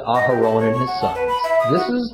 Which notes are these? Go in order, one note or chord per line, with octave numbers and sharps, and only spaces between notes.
D#5
G4
A5
C#5
C#6
F#5
A5
B4
B5
E5
D#6
F#4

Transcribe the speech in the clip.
Aharon and his sons. This is